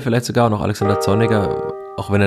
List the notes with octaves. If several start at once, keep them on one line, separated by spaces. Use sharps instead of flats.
G4 A#4 D#5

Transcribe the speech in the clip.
vielleicht sogar, und auch Alexander Zorniger, auch wenn er